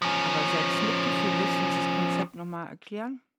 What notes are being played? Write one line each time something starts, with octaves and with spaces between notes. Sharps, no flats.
F3 C#4